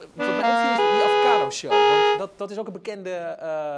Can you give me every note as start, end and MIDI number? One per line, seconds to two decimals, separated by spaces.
0.19 0.39 59
0.19 0.39 62
0.43 0.74 58
0.43 0.74 77
0.78 1.46 68
0.78 1.46 71
1.71 2.12 68
1.71 2.12 70